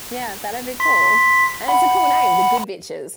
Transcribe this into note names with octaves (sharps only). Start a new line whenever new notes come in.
C6 B6
F#5 B5